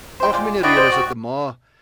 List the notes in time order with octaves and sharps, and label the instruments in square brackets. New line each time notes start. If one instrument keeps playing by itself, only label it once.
[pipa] C5 G5
G#3 F4 D5
[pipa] F#3 E4 C#6 [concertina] D5 D#5 G5
[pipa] C5
[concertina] F#4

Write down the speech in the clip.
Algemene reël is dat 'n ma